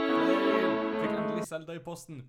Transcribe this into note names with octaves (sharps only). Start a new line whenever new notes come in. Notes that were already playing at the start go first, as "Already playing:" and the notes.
Already playing: C#4 E4 A4 C#5
B3
A3
A3
G#3
A3